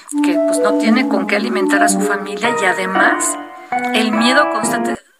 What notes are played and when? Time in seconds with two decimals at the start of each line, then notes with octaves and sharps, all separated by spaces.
0.12 D4
0.33 E5
0.56 B4
0.68 D4
0.82 A3
0.99 C#4
1.19 G#3
1.41 F#4
1.59 D4
1.75 F5
1.88 G3
2.00 G#4
2.44 A#4 D#5
2.95 D4 E4 F4 D#5 F#5
3.11 C6
3.72 B3 F#5
4.13 E4 D5 G#5
4.63 A#3 F4 G#4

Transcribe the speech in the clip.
que pues no tiene con qué alimentar a su familia y además el miedo constante